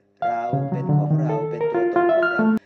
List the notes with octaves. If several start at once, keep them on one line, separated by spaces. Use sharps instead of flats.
F5
C#3
F#3
D3
D#3
A4
A#4
F4
F4
E5
F6
A3